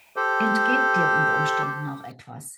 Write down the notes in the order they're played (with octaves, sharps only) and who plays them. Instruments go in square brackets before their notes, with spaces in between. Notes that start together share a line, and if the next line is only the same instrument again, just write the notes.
[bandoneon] G4 A4 C5